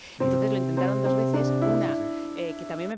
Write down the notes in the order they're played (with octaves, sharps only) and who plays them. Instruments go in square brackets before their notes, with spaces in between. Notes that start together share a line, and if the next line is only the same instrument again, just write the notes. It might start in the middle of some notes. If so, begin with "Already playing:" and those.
[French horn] C3 [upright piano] C4
[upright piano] C4
C4
D4
E4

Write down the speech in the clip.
Entonces mm. lo intentaron dos veces. Una, sí, sí. Eh, que también me